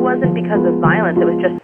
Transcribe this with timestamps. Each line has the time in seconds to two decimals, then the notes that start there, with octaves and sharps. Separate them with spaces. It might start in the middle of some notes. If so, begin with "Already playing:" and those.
Already playing: F3 G#3 B3 F4
0.24 F3
0.55 G#3 B3 F4
0.85 F3
1.16 G#3 B3 F4